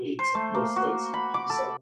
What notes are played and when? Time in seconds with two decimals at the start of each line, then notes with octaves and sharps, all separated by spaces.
0.19 C5
0.35 A3
0.55 A#3
0.76 F#4
1.14 B5
1.34 D6
1.50 A4